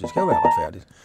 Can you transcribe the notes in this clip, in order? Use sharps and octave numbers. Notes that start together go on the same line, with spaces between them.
B5
A#5
A5
A#5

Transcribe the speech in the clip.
det skal jo være retfærdigt.